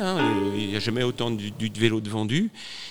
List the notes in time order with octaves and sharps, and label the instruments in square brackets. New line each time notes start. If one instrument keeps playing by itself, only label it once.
[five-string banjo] D4 G#4 A#5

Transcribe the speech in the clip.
Hein. il n'y a jamais autant du, vélo de vendu.